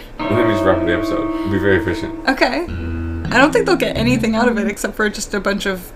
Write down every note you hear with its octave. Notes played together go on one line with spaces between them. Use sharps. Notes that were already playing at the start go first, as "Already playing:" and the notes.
D#4 E4 C5 C#5
E2
E3 C4
C2
A3